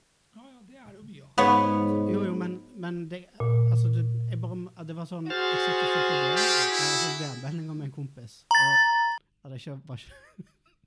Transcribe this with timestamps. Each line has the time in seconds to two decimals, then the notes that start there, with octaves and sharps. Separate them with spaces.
1.38 G#2 B3 B4 C#5
3.40 A#2
5.30 F#4 G#4 C5 F6 A6
6.36 G4
6.72 E4
8.51 A#5 A6